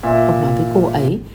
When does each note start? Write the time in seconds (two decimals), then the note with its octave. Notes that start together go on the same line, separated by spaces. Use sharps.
0.03 A#2 E5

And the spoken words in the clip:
Ông nói với cô ấy,